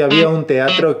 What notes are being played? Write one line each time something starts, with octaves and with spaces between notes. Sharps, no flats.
G#3
F#3